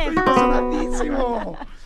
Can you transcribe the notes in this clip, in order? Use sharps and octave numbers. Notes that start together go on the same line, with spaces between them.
F#4
C4
B3